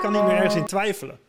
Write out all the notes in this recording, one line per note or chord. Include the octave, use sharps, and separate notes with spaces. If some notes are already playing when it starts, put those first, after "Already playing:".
Already playing: F#4
G#3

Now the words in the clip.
kan niet meer ergens in twijfelen.